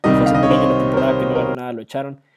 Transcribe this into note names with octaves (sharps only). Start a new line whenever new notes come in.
C2 C3 D#3 G3 D#5
F5
D#5
C#5
C5
A#4
C5
A#4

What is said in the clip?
A José Mourinho en la temporada que no ganó nada lo echaron.